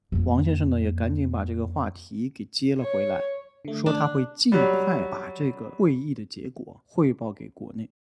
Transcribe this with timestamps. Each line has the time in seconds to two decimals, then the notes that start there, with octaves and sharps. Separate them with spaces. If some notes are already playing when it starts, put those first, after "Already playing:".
0.12 F2 A#3
2.79 C#5
3.65 D3 A3
3.86 D4
4.52 F#3 G3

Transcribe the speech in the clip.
王先生呢也赶紧把这个话题给接了回来，说他会尽快把这个会议的结果汇报给国内。